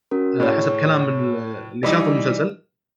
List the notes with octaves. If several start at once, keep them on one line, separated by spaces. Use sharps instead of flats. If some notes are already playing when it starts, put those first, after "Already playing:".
C#4 F#4 A#4
A2 G#4 C#5
E3 G3 D#4 D5